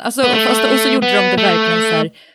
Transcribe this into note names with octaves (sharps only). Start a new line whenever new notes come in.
B3
A3
B3
A3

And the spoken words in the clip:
Alltså, fast, och så gjorde de det verkligen så här